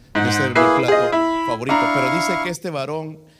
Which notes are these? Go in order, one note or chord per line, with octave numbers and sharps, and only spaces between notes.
G#2 C5 F#5
A#3 E4 G#4 B4 C7
F4 G#4 C5 D#5 D#6
E4 B5
D4 E4 F5 A#5 C#6